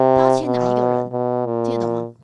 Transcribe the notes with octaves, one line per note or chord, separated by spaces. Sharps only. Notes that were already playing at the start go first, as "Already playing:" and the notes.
Already playing: C3
B2
B2
A#2